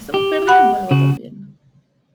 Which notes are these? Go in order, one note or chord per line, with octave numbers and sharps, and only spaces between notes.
G4
F#5 B5 F#6
C#3 F#4